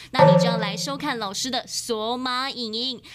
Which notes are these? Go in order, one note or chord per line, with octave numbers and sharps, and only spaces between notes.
D#3 F3 C5 C#5 A5 A#5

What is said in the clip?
那你就要来收看老师的索马影音。